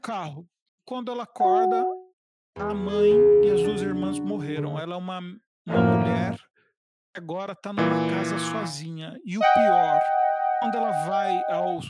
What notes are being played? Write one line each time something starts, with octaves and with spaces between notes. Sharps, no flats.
F#4 F#5
E2
G#4
C#2
F#5
D4
F#3
D3
F#2 A2 F3 A#3
A#2 E3
D#5 F#5 G5